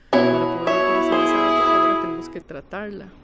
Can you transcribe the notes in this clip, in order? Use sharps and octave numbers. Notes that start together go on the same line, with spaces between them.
B2 E4 C#5
E4 C#5 E5
G#4 C5